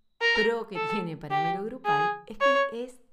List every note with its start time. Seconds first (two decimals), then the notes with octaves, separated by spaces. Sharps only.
0.21 A#4
0.76 A4
1.30 G4
1.86 G#4
2.41 C#5